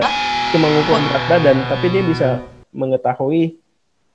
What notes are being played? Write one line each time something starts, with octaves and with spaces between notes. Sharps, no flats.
B2 G#5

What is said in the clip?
Hah? Cuma ngukur berat badan, tapi dia bisa mengetahui